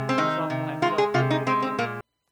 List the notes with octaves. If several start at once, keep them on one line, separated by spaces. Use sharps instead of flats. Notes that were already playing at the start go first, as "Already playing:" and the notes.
Already playing: C3 G#3
C4
D#3 D#4
C3
G#3 F4
G#4
C3 F4
D#4
G#3 C4
C4
A#2 A#3